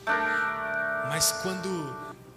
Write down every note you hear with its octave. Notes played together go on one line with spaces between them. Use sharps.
A3 D4 A#4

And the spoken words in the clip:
Mas quando